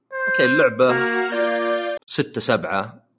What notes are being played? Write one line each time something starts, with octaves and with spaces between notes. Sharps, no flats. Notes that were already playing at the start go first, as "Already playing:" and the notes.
C5
A#3 F#4 A#5 F6
A#3 F4 D5 G6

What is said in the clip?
أوكي اللعبة ستة سبعة.